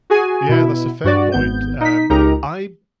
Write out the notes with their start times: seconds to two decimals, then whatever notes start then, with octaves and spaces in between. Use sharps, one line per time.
0.10 F#4 G#4 G#5
0.49 B2 E4
1.04 G2 F#4 D5
1.32 G#1 B3 G6
1.81 D#4 B6
2.10 C#2 D#4 G4 A#4 A#5